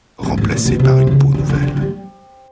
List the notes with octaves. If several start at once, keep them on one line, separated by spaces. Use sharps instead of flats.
G#2
A2
A#2
B2
C3
C#3
D3
D3
D3
G3